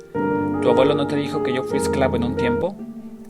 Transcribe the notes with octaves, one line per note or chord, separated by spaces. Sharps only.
G2 D3 G3 A#3 A#4
G#4
A#4
G#4
G#4
F2 D#3 G#3 C4 A#4
A#4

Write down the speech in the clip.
¿Tu abuelo no te dijo que yo fui esclavo en un tiempo?